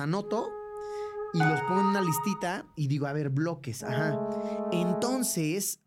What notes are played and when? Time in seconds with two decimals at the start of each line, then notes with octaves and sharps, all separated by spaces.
0.21 G#4
1.40 F#5 A#5 D#6
3.81 G#3 A3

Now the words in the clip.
anoto y los pongo en una listita y digo, a ver, bloques, ajá. Entonces,